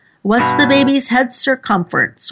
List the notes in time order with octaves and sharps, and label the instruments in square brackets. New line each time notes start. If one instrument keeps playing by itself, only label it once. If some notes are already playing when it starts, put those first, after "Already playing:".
[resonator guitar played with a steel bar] G2 B2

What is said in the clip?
What's the baby's head circumference?